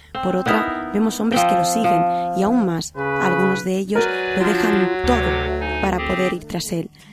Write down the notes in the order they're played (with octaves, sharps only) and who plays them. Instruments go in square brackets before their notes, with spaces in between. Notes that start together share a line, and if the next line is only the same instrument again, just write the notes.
[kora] C4
B3 D#4 E4 A#4
F3 C4 G5
F3
[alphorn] C#3 [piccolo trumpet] B4
[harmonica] F#3 [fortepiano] A#4 [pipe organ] B4 D5 G#5
[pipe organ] F3 D4 A6 [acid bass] F4
[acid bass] D2 [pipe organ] C3 C#5 D6
[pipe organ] D#4 G#5
C4 G4 G#4